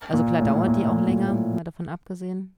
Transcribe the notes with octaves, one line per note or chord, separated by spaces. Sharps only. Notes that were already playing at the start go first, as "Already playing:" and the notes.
A#2
A2
A#2
A2
A#2
A2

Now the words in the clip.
Also klar dauert die auch länger, mal davon abgesehen.